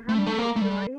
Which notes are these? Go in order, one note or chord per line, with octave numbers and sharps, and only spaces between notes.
A3
G3
A3
A#3
A3
G3